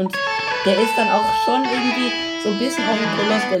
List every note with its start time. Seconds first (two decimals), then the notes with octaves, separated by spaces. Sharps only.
0.14 C#5
0.27 A4
0.40 A4
0.47 C#5
0.52 B4
0.65 B4
0.78 A4
1.65 F#4
1.73 A4
1.78 G#4
1.91 E4
2.79 D4
2.92 G#3
3.04 E3
3.17 D4
3.30 B3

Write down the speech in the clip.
und der ist dann auch schon irgendwie so ein bisschen auch ein Koloss, der